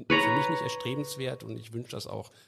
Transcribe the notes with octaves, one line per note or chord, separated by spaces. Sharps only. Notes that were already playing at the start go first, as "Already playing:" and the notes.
B4 C#5 A#5